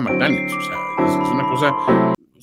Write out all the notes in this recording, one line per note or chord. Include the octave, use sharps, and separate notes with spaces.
D3 F#3 C4 E4 D7
C7
D6
B5
D3 F#3 C4 E4 A5
B5
B5
C6
C3 F#3 A3 C4 E4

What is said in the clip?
McDaniels. O sea, es, una cosa, o